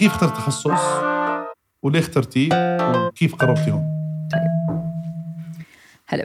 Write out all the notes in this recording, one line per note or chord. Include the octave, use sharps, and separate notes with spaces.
A3 F5
D3 F3 C5 D#5 A5
D4
A#4 D#5 E5
F3 F#5
G3 A3 D4
C5
D#3
E3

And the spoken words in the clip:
كيف اخترت تخصص وليه اخترتيه؟ وكيف قررتي هون؟ طيب. هلا